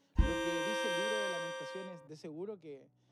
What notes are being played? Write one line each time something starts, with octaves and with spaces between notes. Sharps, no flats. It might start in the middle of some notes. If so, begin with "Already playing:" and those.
E4 C5 A#5 D6